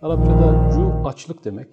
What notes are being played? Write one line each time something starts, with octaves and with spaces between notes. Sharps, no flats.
A#1 D#3